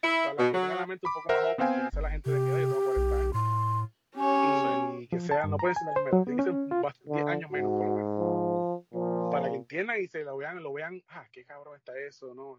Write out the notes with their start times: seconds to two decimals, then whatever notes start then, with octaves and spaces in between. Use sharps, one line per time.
0.04 E4
0.39 B2
0.53 F#3
1.05 B5 D6
1.29 A#4 C5 E5 F#5
1.58 B3 C4 C5 F5 G5 G#5
1.92 G1
2.26 C3 G4
2.96 B1
3.34 A2 C6
4.17 C#4 G4 C#5 G#5
5.12 F3
5.31 A5
5.44 G2
5.59 A#5
5.76 G#5
5.96 C5
6.13 F#3
6.27 B3
6.39 C#4
6.71 F4
7.08 D3
7.52 G#2 F#4
8.19 F3
8.94 A#2 F3